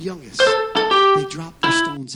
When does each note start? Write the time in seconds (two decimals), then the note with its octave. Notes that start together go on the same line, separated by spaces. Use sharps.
0.40 C5
0.47 A4
0.76 A4
0.91 G4
1.64 E4